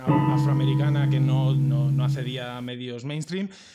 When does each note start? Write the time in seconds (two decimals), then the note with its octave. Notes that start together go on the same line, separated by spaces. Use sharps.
0.07 C#2 D#3 D#4 A5 B5